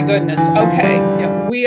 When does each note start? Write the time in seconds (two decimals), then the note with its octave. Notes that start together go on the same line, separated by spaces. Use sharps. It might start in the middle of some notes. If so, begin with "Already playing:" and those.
Already playing: D3 E3
0.37 E3
0.60 F3
0.83 G3